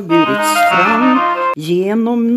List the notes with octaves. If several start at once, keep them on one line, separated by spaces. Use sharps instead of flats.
D#4
G#3
D#4
F5
F#3
D4
D#4
F4
C5